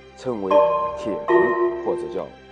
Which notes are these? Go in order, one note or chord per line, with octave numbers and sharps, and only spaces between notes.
A#4 D5 A5 C6
F4 A#4 E5 A5 C6